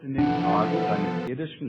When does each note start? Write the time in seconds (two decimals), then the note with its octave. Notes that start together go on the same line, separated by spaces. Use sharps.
0.18 C2 E3 F3 B3 D4 A4 F#5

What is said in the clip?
in den Tagen seines irdischen